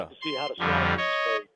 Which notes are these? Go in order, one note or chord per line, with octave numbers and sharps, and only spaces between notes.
C6
F2 D3 F3 G3
C#5 D#5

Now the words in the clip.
like to see how the sausage is made.